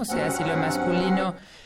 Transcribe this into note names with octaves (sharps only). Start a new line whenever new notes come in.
G2 F#3 C4 C#4 F#5